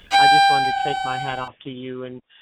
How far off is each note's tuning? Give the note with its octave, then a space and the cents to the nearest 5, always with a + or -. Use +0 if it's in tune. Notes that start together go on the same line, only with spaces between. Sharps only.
G5 +20
G5 -45